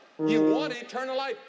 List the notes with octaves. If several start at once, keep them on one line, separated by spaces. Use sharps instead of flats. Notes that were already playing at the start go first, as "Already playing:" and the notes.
D#3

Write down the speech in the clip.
You want eternal life.